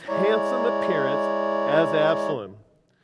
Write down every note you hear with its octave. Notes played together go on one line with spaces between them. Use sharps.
G#3 E4 C#5 D5 A#5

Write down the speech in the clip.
handsome appearance as Absalom.